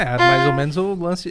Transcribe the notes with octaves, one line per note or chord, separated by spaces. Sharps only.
F4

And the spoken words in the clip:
É, mais ou menos o lance.